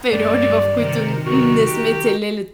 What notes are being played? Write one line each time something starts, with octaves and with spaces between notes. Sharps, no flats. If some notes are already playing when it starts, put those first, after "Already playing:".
G2 G3 A#3 D5
C3 D#3 A#4 C5
C3 F#3 F#4
G4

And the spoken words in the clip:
периоди, в които не сме целели